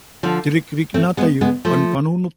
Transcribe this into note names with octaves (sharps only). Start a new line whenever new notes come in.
D3 F3
A3 C4
G#3 B3
G#3 B3
F3 A3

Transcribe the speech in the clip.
tirikrik na tayo, panpanunot